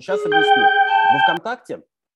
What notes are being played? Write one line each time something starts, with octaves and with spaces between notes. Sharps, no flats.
G#4
G5
A5